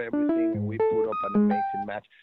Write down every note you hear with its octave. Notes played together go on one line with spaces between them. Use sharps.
D4
E4
G#2
A4
D#6
G#3
G5